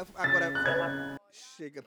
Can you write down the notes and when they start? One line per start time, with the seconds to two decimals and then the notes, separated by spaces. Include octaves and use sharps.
0.24 C#3 A6
0.55 F#6
0.66 C#3 G#6